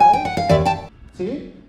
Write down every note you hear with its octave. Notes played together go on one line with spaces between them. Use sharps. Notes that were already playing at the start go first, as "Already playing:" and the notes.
G#5
G5
F#5
F5
D#2 D5 E5
G5 A5